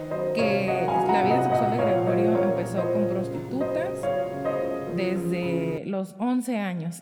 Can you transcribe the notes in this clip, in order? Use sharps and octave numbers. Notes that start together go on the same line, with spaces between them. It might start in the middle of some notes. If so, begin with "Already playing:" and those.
Already playing: D#3 C5 D#5
F#3 C5 D#5
C3 C#5 F5
F#3 D#5 F#5
F5 G#5
F#3
F#5 A#5
C3
D#5 F#5
A#2 D#5 F#5
A#2 C#5 F5
F3 C5 D#5
A#2 A#4 C#5
F3
C5 D#5
A#2
C#3
F#3
C5 D#5
C#3
F#3 C#5 F5
C#3
C5 D#5
C#3
F3
F3
C#3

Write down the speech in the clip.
que la vida sexual de Gregorio empezó con prostitutas desde los 11 años.